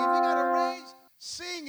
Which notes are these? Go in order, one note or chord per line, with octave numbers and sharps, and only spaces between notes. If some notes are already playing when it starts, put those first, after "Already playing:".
Already playing: C4 F4